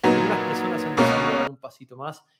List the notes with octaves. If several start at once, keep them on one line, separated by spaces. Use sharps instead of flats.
A#2 F#3 B3 D#4
C#2 B2 A#3 C#4